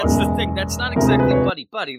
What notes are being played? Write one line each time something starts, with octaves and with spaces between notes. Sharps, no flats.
F#1 E2 B2 G#3 A#4
D2 C3 F3 G#3 A#4
G#4
B4
C#5